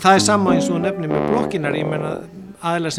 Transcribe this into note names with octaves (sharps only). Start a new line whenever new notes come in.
G#2
G3 B3 C#4
G4 D5
D2
F1